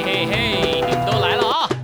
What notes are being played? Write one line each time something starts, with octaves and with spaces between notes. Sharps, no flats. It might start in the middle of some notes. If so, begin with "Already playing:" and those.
Already playing: A2 E3 G3 B3
A2
E3 G3 B3
B2 F5
G#3 B3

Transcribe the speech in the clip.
嘿嘿嘿，你们都来了啊！